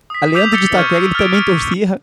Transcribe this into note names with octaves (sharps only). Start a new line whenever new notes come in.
D#6 B6
D6 E6 G6 B6 F7
E6 A6 B6 C#7 G7
C#6 F6 G6 G#6
F6 A6 D7
F6